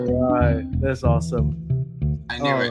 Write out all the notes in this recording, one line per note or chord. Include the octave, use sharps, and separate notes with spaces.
E1 B3
D4
E2 D3
C4
E1
E2 D3 E3
D2
C3
D2